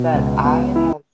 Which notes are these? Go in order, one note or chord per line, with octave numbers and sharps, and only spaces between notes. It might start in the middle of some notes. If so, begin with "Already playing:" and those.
Already playing: B2
C#2
B3
E4